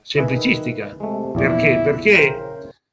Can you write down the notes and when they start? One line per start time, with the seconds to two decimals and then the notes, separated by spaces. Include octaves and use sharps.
0.17 D#3 E4 G#4 B4
1.00 C3 G#3 A3
1.35 A#1 E2 E4 D5
2.16 C#3 A#4 C5 G5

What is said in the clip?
semplicistica. Perché? Perché